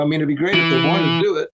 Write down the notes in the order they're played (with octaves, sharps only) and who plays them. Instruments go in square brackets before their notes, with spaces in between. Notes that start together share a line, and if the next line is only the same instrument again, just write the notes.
[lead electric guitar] E3